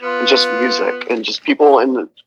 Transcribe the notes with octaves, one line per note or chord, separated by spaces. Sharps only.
B3 F4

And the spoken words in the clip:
and just music and just people in the,